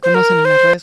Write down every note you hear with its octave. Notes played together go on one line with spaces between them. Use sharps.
C5
A#4
C5